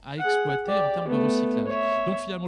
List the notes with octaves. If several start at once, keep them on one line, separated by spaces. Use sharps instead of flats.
G#4 F#5
G4 D5
A3 B3
C#5 E5